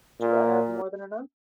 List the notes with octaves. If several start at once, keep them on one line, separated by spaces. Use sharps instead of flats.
A#2